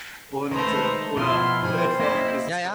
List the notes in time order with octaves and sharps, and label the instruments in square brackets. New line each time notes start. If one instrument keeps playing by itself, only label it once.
[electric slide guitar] D#3 G#3 [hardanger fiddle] A3 A#5 [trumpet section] B4 C5
[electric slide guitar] B2 F3 [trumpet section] E4 F4 [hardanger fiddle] C6
[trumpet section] G3 C5 [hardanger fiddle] G#4
[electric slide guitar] A#3 D#5 E5 [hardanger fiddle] E4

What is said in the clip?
Und äh, oder in etwa ist ja, es ja.